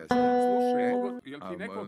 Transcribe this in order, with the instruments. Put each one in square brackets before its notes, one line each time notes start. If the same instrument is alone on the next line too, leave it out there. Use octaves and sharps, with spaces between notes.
[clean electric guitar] B3